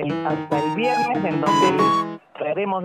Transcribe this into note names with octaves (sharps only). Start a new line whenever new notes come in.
E3
D#3
D#3 A#5 B5
G#5
D#3
E3
E3 G#3 B5
D#3 F#3
E3 G#3 C#6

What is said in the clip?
el, hasta el viernes, en donde les traeremos